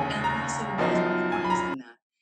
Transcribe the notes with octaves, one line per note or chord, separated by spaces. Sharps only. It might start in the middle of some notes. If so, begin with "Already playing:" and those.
Already playing: F1 D#2 C#3 G#5
A#5
F#2 F3 B3 D#4
G#5
B5
A#5